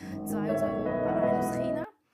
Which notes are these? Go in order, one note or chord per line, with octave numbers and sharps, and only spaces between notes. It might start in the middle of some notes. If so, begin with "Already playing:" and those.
Already playing: G#1 F#2 D#3
G#1
D#3
A2 C#5 E5
B1
B1 B4 D#5
E3 F#5
E5
B2 B4 D#5
B2